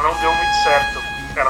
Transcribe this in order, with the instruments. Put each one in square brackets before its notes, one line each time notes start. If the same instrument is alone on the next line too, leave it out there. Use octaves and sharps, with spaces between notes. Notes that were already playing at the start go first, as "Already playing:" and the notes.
[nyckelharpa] G#5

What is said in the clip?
não deu muito certo. Ela